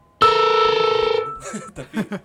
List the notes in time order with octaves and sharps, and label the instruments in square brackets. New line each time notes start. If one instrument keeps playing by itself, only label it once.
[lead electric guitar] A4 A#4 [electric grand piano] E6